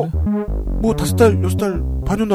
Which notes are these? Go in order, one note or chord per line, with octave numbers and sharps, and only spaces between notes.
D#2
G#3
G#1
F#1
D3
F#2
G3
C2
C3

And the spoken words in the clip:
올해, 뭐 다섯 달, 여섯 달, 반년도